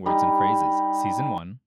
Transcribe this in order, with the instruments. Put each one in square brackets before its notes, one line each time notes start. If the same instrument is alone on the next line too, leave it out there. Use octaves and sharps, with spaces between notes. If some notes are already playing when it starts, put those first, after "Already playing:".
[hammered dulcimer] G3 D#4